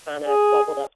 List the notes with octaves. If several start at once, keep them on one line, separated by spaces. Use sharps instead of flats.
G#4